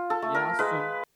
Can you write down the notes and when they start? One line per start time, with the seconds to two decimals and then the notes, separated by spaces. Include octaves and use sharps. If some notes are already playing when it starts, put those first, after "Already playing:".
Already playing: F4
0.10 A4
0.22 A3
0.34 A#4
0.59 G#3 B4